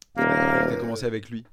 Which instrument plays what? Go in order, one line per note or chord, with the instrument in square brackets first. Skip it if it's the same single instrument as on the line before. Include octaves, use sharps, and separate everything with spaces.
[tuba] D#1 [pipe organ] A#3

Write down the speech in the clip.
eh ben, t'as euh, commencé avec lui.